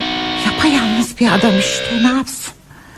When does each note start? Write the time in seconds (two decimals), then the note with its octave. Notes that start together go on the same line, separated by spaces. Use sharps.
0.01 D#4 F#4
1.27 C5 D5